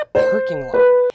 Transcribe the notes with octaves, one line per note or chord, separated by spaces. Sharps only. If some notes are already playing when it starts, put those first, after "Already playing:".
C5
B4